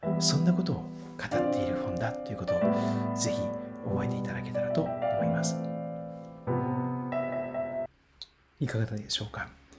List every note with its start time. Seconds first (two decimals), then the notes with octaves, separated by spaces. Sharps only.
0.03 E3 G3 B3 E5
1.31 D3 F3 C4 D5 F5
2.48 D5
2.61 A2 G3 B3 E5
3.26 D5
3.90 B2 G3 B3
4.54 D5
4.70 E5
4.86 E5 G5
5.02 D5 F5
5.18 E3 A3 C4
6.47 C3 F3 B3
7.12 E5
7.32 E5
7.54 E5